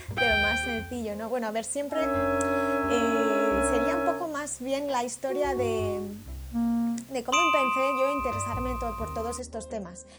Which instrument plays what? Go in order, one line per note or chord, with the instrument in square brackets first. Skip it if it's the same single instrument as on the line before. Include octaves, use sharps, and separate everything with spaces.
[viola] G5
[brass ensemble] C#4 D4 A#4 C#5 E5 G#5
[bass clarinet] F#4
A#3
[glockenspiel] C6 D#6 D7 E7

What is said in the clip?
de lo más sencillo, ¿no? Bueno, a ver, siempre eh, sería un poco más bien la historia de de cómo empecé yo a interesarme por todos estos temas.